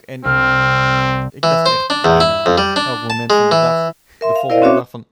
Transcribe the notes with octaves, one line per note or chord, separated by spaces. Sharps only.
C2 C4 F6
E3
C5
D4
E2
E4
F2
G3
D4
A5
G#3
E3
A#4 E5 C6
F5
E4 A#4 C5 D5 D#5 F5
C4 C#4 F#4 C#5 E5 D6